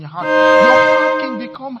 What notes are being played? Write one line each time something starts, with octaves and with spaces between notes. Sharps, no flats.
D#4 C5